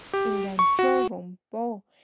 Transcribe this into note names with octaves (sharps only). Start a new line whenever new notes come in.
G4
C#6
F#4